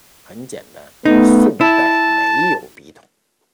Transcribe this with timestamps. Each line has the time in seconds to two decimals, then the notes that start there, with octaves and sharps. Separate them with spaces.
1.05 A3 B3 D#4
1.61 E4 A5